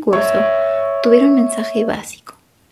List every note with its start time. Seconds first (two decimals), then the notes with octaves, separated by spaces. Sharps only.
0.13 C#5 E5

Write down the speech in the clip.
curso tuviera un mensaje básico.